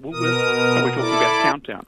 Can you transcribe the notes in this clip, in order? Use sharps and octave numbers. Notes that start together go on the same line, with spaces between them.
B2 A#4 D#6
E4 A4 D5 D6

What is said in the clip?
Woolworths? Are we talking about Countdown?